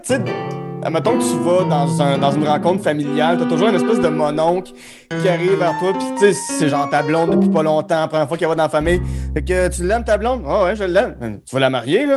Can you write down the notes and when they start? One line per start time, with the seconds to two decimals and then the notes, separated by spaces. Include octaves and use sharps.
0.10 B2
0.26 C#3 F3 G4 A4 D5
1.05 A2 A#3 B3 E4 F4
1.59 E3 A#4
2.14 C2 A2 F#3 G#3
3.04 B3 G4
5.11 E3
5.48 D#3
5.67 A5
5.94 C4
6.17 A#5
6.49 C#4
6.76 C#6
6.98 A#4
7.27 G3 F4 G4
8.81 C2 F4